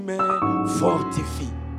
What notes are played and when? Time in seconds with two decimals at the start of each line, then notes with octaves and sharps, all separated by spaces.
0.19 E6
0.30 D#6
0.41 A1 G#2 F#3 C#6
0.88 C6